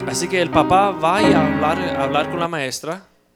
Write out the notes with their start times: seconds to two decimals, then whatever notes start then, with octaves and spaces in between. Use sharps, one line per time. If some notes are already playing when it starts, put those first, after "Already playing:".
Already playing: C2 C3 F#3
0.53 D#4
1.18 D#4
1.24 F2 D#3 G#3 C#4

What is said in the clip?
Así que el papá va a hablar, a hablar con la maestra